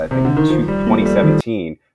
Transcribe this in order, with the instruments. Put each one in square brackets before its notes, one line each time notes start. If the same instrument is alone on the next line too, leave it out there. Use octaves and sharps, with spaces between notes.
[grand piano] C3
D3
D#3
[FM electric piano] D#3 [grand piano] F3
[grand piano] G3
[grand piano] F3 [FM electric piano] A#3
[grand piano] A3
G3
[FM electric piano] D#3 [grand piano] F3